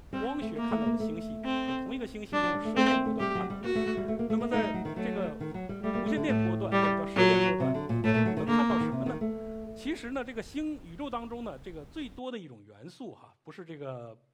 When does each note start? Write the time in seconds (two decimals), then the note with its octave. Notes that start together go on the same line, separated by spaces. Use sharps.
0.13 G3 C4
0.42 A3
0.57 A#3
0.71 A3
0.86 A#3
1.00 A3
1.45 C4
2.32 G3 D4
2.43 F#3
2.54 G3
2.65 A3
2.76 A3 C4
2.91 A#3
3.06 A3
3.20 G3 G4
3.35 F#3
3.50 G3
3.64 A#3 F#4
3.75 A3
3.86 A3
3.97 G3
4.08 A3
4.19 A#3
4.30 A3
4.41 A#3
4.51 A3 D#4
4.63 G3
4.74 F#3
4.85 D#3
4.96 F#3 A3
5.40 D#3
5.54 F#3
5.69 G3
5.83 G3 A3
5.95 A#3
6.06 A3
6.17 D3
6.28 A2 A3
6.72 G3
7.16 A#2 F#3
7.60 C3
7.74 D3
7.89 A#2
8.04 A2 A3
8.14 A#2
8.25 F#3
8.37 D#3
8.47 D3 A#3
8.70 D3
8.80 D#3
8.92 C3
9.06 D#3
9.21 A3